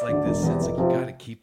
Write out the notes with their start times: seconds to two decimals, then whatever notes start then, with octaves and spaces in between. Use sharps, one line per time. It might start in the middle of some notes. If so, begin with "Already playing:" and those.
Already playing: D5
0.09 D2 D3
0.26 E1
0.43 E2 C3
0.60 F1
0.78 C3 F3